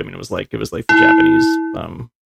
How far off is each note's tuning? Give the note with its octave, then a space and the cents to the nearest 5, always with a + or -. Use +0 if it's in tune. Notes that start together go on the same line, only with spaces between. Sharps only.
E4 -20